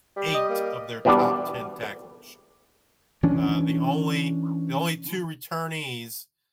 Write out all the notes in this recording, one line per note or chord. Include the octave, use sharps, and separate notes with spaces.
G3
D#5
A#3
B2 E3 G3 B3 D4 G4
E3 C#4 D4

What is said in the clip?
eight of their top 10 tacklers. Uh, the only the only two returnees